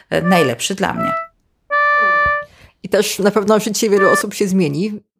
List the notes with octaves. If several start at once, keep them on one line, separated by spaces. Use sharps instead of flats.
D5
E5
D5
D5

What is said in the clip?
najlepszy dla mnie. I też na pewno życie wielu osób się zmieni.